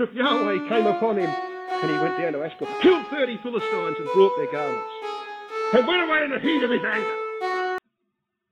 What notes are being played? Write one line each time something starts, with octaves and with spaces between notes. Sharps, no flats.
D4
F4
F#4
F#4
G#4
A4
B4
A4
G#4
A4
B4
A4
F#4